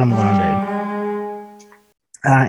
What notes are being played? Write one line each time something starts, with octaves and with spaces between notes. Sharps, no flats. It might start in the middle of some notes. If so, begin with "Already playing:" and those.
G3
G#3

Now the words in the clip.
I'm going to do. I